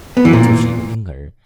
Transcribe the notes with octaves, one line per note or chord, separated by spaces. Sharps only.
B3
E3
A#2